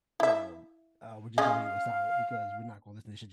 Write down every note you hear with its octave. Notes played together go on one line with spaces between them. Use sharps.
E4 E5
G#3 C#4 D#5 F5